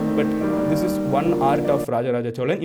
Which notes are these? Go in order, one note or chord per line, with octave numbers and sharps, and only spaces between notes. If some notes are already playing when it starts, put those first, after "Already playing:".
Already playing: D#3 A3 C4 D5
D#3 G3 A#3 D5
D3 F3 A#3
D5